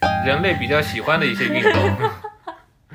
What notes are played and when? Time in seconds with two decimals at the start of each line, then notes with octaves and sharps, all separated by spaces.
0.02 F2 G#2 D#5 F5 G5 G#5
1.16 G3 F6
1.74 G2 C4 D4 A#5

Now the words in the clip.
人类比较喜欢的一些运动。